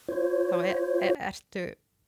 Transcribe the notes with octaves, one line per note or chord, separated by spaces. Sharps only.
F4 C5 C#5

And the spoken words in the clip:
þá er, er, ertu